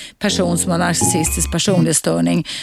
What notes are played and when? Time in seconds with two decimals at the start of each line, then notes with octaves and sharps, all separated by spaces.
0.29 F1
1.01 F#2 A#2 G#5
1.26 C#2 D#7
1.68 C3 E3 F#3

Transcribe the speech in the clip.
person som har narcissistisk personlighetsstörning.